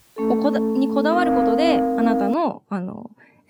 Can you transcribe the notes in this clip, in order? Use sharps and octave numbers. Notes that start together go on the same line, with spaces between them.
A3 C#4 A4
C4 D#4 A#4 F5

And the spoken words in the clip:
をこだ、にこだわることで、あなたの、あの、